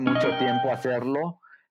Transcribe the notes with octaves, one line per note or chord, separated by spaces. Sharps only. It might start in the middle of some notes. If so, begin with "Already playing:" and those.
C#4
D#5
A#4
G5